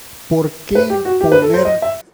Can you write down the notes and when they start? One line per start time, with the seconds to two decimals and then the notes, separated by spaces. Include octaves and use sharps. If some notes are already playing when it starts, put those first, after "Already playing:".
0.75 B4
0.90 G4
1.05 F#4
1.21 G4
1.32 B4
1.42 A4
1.54 C5
1.65 D#5
1.82 E5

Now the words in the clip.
¿Por qué poner